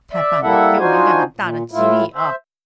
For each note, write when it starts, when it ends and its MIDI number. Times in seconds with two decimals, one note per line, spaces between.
0.13 0.40 74
0.13 0.40 76
0.43 0.78 55
0.43 0.78 58
0.43 0.78 64
0.43 0.78 69
0.43 0.78 76
0.43 0.78 78
0.79 1.23 62
0.79 1.23 63
0.79 1.23 65
0.79 1.23 66
0.79 1.23 72
0.79 1.23 80
1.37 1.63 46
1.71 2.05 45
1.71 2.05 52
1.71 2.05 64
1.71 2.05 65
2.15 2.35 72
2.15 2.35 76